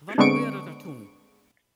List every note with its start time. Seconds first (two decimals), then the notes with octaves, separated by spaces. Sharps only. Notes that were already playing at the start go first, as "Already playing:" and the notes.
0.18 D3 G#3 B3 C4 C#6 D7